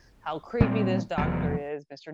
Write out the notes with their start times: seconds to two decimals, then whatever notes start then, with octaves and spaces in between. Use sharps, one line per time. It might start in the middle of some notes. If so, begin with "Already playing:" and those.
0.60 A#2 G3 C4
1.18 F1 E2 F#3